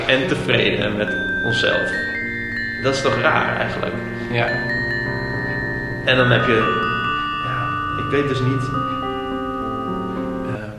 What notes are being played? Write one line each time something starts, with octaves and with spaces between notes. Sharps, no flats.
F#3
F#3
C4
G2 G6
G6
G2
G6
G2
A6
A#3 A#6
C7
A#2
A#6
A#2 A#6
A6
A#1
A#2
F#3
G3
A#2
A#2
C2 A6
A#6
A#2
A6
C2
A#1
A#2
A#1
F#3 F#6
D#6
A#2
D6
A3
D#6
D3 D6
D3
D3
G1
G1
F#2
C4 D#6
G4
C4
A2
F#3
C4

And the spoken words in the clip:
En tevreden met onszelf. Dat is toch raar eigenlijk? ja. En dan heb je, ja, ik weet dus niet, eh,